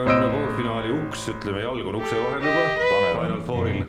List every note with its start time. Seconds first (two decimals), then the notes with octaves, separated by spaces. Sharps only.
0.06 A1 C5 D#5 E6 D7
1.99 G4 A4
2.40 G4 D#5
2.78 B4
3.18 E3
3.51 F#2 B2